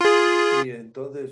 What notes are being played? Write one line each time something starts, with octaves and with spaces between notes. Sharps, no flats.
F4 G#4